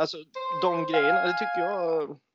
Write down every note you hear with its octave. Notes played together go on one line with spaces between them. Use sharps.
C5
F5 G#5